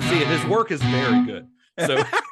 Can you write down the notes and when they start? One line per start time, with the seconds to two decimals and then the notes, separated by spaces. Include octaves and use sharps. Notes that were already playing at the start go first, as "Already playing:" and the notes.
0.01 B2
0.10 C#3
0.18 B2
0.81 B2